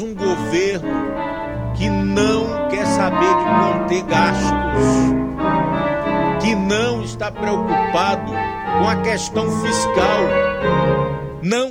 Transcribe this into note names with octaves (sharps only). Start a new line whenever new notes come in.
A2 F#3 A3 D4
D#2 D#3 G#3 C#4 D#4
D4 E4
C2 A#2 F3
D4
F2 C3 D#3 G#3
D4
A2 F#3 A3 C#4
D#4 F4
A2 E3 G3 D#4 F4
C2 B2 G3 D4
D4
C2 C3 D#3 G#3
D2 C#3 E3 G3 C#4 D#4
D4 E4
C#2 C#3 F3 G#3 D4 E4
A#2 F3 A3
A2 F#3 A3 G#4 A#4
G4 A4
G2 E3 A3
G4 A4
F#2 D#3 F#3 G#4 A#4
G#2 E3 A3
A#4 C5
D#2 D#3 G3 B4 C#5
B4 C#5
D2 C#3 F3 G#3 A#4 C5